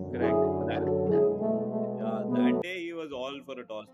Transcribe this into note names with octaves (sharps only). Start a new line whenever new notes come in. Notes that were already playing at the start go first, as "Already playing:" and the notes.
Already playing: F#2 D3 F#3
E4 G#4
F#4 A4
B2 G#3 E4 G#4
A3
A3
A3
B2 F#3 A3 B3